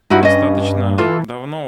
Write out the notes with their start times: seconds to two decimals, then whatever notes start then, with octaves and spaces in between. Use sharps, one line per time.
0.10 G2 D#4 E4 F#4
0.23 C#4 D#5
0.98 E3 F4 A4